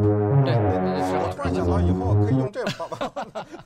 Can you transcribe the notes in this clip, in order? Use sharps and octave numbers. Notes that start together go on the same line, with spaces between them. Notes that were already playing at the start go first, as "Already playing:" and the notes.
Already playing: G#2
C#3
C3
A#2
G#2
F#2
F2
F#2
F2
F2
F#2
G#2
C3